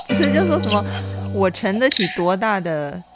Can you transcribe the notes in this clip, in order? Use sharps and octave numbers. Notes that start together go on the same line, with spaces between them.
G2 E3 G3 A#4 B4 D5